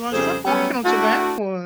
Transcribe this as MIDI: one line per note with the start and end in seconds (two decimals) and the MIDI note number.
0.13 0.37 41
0.13 0.37 49
0.13 0.37 55
0.13 0.37 68
0.13 0.37 69
0.13 0.37 72
0.46 0.69 54
0.46 0.69 55
0.46 0.69 57
0.46 0.69 59
0.46 0.69 61
0.84 1.35 57
0.84 1.35 62
0.84 1.35 64
0.84 1.35 66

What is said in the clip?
uma ajuda POC, não tivemos?